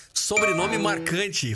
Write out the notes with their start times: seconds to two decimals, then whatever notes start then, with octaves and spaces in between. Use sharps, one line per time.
0.37 D#5 C#6 D7
0.58 E2 A5
0.70 E3